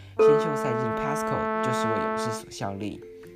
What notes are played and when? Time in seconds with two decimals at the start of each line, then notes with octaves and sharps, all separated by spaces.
0.19 A3 A4